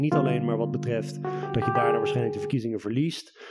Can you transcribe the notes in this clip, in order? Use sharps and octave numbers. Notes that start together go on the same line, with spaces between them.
D3 G3 B3 F4
F#4
G4
G4
G4
G#4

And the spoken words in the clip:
Niet alleen maar wat betreft dat je daarna waarschijnlijk de verkiezingen verliest.